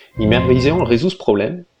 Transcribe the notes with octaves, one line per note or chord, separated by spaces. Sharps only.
B1 F2 A2 C5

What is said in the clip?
Immervision résout ce problème